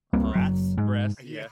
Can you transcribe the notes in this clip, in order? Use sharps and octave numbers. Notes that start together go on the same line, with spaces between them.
C#2 G3 A#3 C4
F#1 C2 F#3
G#2